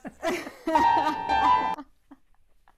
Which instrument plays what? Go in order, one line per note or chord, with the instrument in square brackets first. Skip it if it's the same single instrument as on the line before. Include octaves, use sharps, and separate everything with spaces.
[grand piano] A#5
G5 A5
G5 A5
A5 B5